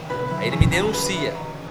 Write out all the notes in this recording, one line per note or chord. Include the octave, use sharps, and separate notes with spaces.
B2 D3 B4
D3 F#3 E4
C#3 E3 C#4
F#3
B4
E4
F#3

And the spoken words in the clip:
aí ele me denuncia.